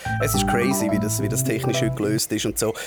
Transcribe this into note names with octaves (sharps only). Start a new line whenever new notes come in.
A1 G5
E5
G2 G4
G4
G2 G4
E4
D4
A1 E4
C3
C3
G4
E3 E4
C3